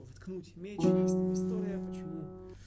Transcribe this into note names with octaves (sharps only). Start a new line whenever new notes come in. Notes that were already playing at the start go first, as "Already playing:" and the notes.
E3
F#3